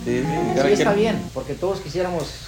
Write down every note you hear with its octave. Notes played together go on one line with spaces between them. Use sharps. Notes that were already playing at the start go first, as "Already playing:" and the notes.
Already playing: F3 A#3
D4
E3 G#4 G#5
F4 F5
A3
F#4 F#5
C4 F4 F5
C4
F3
G#3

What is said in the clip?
Sí, sí. Sí que- está bien, porque todos quisiéramos...